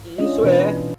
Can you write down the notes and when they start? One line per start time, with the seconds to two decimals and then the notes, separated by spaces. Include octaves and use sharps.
0.18 G#3 C#4 D4 F4 D#5
0.43 B2 E3 D4 B4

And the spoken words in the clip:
que isso é